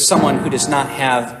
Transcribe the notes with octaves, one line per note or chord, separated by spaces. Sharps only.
C#2 F#2 A#2 F#3 G#3 A3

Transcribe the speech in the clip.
someone who does not have